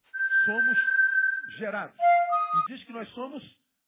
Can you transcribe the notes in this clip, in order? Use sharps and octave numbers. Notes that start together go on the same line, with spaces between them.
G6
F5
D#6